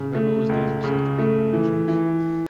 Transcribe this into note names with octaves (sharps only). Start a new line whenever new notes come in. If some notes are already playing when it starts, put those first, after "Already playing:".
Already playing: C#3
A3
C#2
C#3
A3
E3
E3